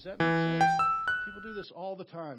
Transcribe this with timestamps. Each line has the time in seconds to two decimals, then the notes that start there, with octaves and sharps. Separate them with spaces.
0.20 E3
0.61 G5
0.79 E6
1.08 F#6